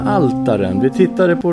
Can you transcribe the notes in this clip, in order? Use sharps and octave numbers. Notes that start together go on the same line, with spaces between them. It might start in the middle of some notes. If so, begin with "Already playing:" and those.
Already playing: C3 C4
A#3
C4
A#3
C4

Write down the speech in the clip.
altaren. Vi tittade på